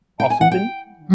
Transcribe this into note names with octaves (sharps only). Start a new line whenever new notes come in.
G5
G#5
F#5
G5